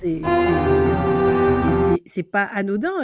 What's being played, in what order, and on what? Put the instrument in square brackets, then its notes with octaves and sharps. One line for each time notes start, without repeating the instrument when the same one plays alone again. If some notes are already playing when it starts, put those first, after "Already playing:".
[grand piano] E2 [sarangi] F4
[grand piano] E2
[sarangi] G4
[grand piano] C3
F3
E2
E2
C3
F3